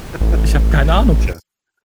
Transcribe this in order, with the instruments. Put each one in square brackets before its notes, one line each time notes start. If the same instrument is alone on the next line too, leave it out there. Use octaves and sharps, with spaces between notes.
[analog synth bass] A1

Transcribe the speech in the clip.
Ich habe keine Ahnung. Tja.